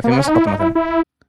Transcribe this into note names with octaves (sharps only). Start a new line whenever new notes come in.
A#3
B3
C#4
D#4
E4
D#4
E4
E4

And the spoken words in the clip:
في مسقط مثلا.